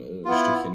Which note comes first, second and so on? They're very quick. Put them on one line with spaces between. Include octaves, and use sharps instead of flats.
F4 B3 E4